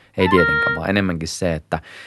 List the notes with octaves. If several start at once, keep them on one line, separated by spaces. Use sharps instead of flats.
B5
A5
C6
A#4